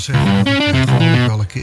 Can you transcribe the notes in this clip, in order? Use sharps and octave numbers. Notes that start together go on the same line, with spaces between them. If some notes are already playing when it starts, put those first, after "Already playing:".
C#2
G2
C#4
D4
C3
C2
E3
B2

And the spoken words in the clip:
zeggen dat ik gewoonlijk wel